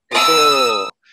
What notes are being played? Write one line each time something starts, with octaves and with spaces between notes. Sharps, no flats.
D#6 E6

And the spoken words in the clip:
Eso,